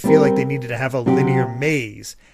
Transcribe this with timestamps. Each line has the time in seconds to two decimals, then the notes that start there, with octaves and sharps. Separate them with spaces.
0.04 G3 C4 G4 A#4
1.06 C3 F#3 C4 G4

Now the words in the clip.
feel like they needed to have a linear maze